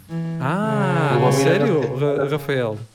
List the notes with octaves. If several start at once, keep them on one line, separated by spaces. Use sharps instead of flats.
E3
C#3
C#3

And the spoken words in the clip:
Ah, Lubomir sério, ainda- Ra- Rafael?